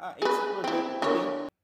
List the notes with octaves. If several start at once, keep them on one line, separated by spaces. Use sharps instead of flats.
G#4 B4
C4 E4
D3 A#4 C#5